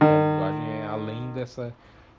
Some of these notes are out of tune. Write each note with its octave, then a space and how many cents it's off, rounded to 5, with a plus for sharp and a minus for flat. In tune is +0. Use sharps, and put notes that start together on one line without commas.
D#3 -35